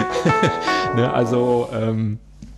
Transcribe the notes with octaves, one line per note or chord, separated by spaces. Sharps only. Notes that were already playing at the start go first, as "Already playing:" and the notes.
Already playing: F#4
E3
A3 A4
E2
F#2 F#4
D3
A3
F#2